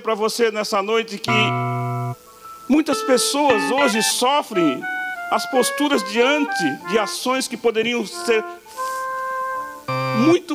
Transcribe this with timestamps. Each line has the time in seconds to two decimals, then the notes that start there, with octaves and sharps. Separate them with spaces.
1.28 B2 F5 B5 D6 E6 C#7
2.92 A4
3.50 C#4 G#4 A5
3.78 B4 F5
3.94 G5 A5
4.54 E5
4.82 F#5
5.16 F5
5.55 C#5
5.94 C5
6.15 A#4
6.48 G5
6.84 F4
8.09 F4
8.78 C5
9.88 C3 D6